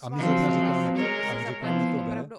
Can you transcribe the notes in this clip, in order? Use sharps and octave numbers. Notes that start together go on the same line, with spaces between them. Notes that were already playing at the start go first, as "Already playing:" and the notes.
F3 F#3 C4
G#3 A#4 C#5
F3 B3 E4